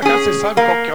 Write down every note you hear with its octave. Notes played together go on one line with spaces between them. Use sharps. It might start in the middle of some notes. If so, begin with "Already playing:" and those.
C#4 G#4
A#3